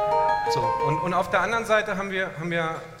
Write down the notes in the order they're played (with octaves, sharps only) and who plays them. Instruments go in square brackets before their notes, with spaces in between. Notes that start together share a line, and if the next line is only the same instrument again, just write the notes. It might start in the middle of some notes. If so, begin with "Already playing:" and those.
Already playing: [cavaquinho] G#4 [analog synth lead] D#5
[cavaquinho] A#4
G#5
A#4
[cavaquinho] A#4 [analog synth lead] C5
[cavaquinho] A#4